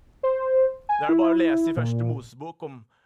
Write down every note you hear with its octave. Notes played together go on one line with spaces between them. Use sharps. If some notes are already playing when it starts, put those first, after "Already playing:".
C5
G#5
E4
A#2